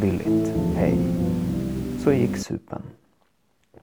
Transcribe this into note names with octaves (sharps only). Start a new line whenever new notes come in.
A2 E3 A3 E4
E1 D2 D3 F3 A3
B1 A2 F3 C4 F4
G2 F3 B3 F4 B4
C2 C3 E3 G3
B2 B3 D4 G4
G2 D3 G3 C4 F4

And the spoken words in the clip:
villigt, hej. Så gick supen.